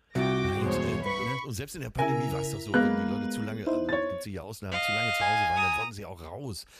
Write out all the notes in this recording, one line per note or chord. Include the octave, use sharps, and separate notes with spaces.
C2 C3 F4 F#4 G5 D6 A#6
E2 B2 G#3 C5 C#5
B4 B5 C#6
C#3 E4 A#4 G#5
G#3 A#3 B3 F#6
D#4 E4 C5
C#5 A6
D#5 F5
G#5
A#5 D#6